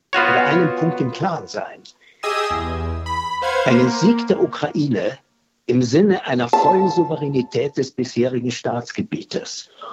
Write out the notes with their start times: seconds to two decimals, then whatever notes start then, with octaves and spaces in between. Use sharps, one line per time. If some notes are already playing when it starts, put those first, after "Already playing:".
0.13 B3 F4 F#4 C#5
2.23 G4 G#4 D#5 G#5 D#6 E6
2.51 E2
3.06 B5
3.42 B4 C5 F5 F#5 G#6
3.67 A#3
6.53 A5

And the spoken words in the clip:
über einen Punkt im Klaren sein. Einen Sieg der Ukraine im Sinne einer vollen Souveränität des bisherigen Staatsgebietes